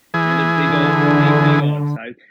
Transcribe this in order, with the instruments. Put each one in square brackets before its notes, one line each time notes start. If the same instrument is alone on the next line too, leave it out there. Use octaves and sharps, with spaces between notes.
[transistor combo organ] E3 G#4
[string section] D3